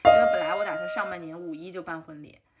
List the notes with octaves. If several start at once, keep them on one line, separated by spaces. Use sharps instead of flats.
D#5 F5